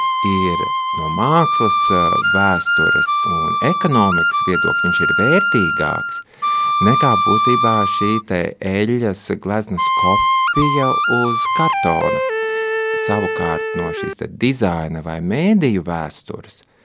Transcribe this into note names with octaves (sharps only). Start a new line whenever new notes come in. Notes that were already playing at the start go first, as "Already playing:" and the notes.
Already playing: C6
D6
F6
F6
D6
D6
F6
D6
F6
D6
C6
F6
D6
C6
D6
F6
D6
C6
G5
C5
A4
G4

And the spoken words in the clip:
ir no mākslas, eh, vēstures un ekonomikas viedokļa, viņš ir vērtīgāks nekā būtībā šī eļļas gleznas kopija uz kartona. Savukārt no šīs dizaina vai mēdīju vēstures